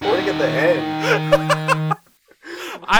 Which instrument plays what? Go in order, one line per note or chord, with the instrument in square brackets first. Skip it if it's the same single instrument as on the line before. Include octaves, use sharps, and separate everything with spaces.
[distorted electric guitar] D#3 F#5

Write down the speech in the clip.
starting at the end. I